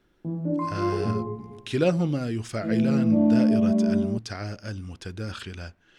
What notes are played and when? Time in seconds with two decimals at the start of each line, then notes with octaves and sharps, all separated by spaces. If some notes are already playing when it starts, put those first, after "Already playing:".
0.25 E3
0.45 D4
0.59 C6
0.77 F4
0.92 G#4
1.05 A2
2.63 E3 A3
3.11 D4
3.52 G3